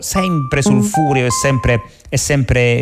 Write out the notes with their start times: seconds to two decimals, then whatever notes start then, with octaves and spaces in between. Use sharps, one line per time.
0.16 D6
0.66 G#3
0.94 G5
1.30 C6